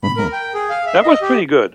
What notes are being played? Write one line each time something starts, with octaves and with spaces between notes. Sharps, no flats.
B5
A#4
G5
G#4
F5
E5
D#5
G4